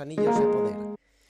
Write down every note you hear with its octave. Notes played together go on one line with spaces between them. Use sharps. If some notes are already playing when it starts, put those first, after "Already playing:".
G#3
A#3
G#3